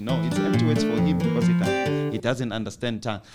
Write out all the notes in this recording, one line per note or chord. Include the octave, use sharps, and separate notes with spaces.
E3
G3 D4
A#2
A3 D4
F2
E3 A#3
F3
C4 G4 D5
D3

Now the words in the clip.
No, it's empty words for him because it, uh, he doesn't understand tongue.